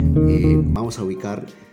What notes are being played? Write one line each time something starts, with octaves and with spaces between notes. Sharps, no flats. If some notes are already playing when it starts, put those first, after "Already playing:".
Already playing: E1 D#2 C#3
D#3
D#3